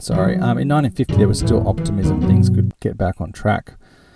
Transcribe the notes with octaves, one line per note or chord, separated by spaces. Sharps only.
E3 F#3
F#2 A#2 C#3 G3
G1 E2 A2 E3
E3
D2 D#3 G3 B3
G2 B2 F#3 B3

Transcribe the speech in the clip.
Sorry. Um, in 1950 there was still optimism; things could get back on track.